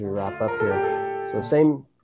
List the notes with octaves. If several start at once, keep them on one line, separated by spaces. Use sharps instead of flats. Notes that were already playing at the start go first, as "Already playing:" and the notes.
D3 A3
F4
A#4
A4
A2 G3 G4
A4
A#2